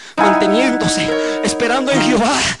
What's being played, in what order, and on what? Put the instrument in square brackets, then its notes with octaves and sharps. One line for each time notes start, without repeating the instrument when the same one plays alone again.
[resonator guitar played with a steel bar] G3 G#5 [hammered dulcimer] D#4 E4 F#5
[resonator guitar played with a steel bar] A#4 C#5
D#3 D#4 F4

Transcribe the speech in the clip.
manteniéndose, esperando en Jehová,